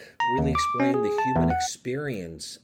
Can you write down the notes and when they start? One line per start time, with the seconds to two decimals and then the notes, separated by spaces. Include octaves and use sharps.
0.20 A#5
0.38 D#2
0.55 D6
0.80 C#4
0.94 G#4
1.18 A5
1.36 E2
1.50 F#5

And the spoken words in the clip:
really explain the human experience.